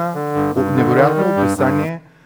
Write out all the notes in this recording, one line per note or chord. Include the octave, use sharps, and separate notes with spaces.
D3
G2
G2
D3
D#3
G3
G2
G2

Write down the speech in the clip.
невероятно описание